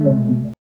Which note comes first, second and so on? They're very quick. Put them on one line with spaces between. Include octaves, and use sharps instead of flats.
A3 G#3 B2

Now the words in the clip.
lên trên.